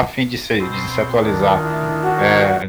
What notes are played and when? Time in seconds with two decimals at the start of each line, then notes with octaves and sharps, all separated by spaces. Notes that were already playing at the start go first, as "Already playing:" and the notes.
0.59 B2 C4 C6
1.21 D#3 D4
1.63 E4
2.03 F#4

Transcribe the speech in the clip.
afim de se, de se atualizar, é,